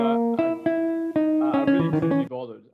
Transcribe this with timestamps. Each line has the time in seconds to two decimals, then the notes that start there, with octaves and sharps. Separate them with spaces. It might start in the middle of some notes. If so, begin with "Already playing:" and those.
Already playing: A#3
0.39 E4
0.66 E4
1.16 D#4
1.54 C#4
1.67 C#4
1.79 E3
1.93 D#3
2.02 E3
2.11 C#4